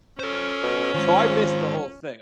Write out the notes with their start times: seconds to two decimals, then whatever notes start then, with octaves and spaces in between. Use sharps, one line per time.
0.19 C#4 A4 C5
0.63 B2
0.94 D#3 F3 G#3